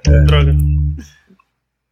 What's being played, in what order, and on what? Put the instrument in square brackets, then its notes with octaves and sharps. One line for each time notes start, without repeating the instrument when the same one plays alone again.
[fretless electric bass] D2